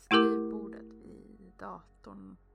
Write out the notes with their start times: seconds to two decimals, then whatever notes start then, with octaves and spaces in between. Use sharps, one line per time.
0.11 A3 E4 G4 A#4 D6